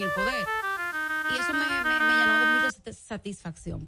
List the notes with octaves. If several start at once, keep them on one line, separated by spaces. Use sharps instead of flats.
D5
C5
D5
A4
G4
F4
D#4
D#4
D#4
F4
D#4
F4
D#4
D#4